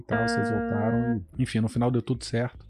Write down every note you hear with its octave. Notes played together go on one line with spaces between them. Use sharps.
A#3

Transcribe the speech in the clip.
tal, vocês voltaram e, enfim, no final deu tudo certo.